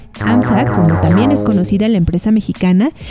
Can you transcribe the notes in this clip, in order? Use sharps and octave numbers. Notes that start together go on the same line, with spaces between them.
G#2
B2
G#2
F#2
G#2